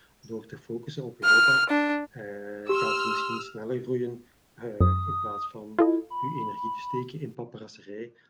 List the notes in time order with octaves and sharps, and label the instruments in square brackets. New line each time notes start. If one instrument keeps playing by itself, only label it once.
[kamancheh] F6
D4
[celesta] G4 [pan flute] C6 [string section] E6 F6
[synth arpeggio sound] F#2 [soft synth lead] D#6
[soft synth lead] E4 [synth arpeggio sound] F4 A4 D#5
[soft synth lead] B5